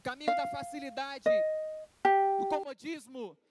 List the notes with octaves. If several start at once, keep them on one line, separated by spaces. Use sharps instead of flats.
F5
D#5
G4